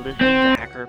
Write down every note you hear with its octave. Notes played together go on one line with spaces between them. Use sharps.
C4